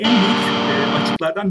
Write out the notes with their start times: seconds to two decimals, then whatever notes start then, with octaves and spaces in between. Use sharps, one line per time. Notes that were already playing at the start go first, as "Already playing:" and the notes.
0.05 G3 A#3 D4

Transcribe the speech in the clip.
en büyük e, açıklardan